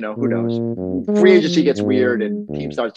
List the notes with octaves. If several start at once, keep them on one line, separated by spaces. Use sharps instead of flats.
A#2
F#2
G#3
F3
G#2
G#3
D2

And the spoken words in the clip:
know who knows free agency gets weird and teams start